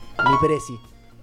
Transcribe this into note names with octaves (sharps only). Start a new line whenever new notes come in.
F6
B5
C#6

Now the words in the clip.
mi presi.